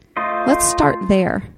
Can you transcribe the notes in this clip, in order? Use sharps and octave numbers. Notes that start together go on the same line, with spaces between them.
A3 F4 C5 D#5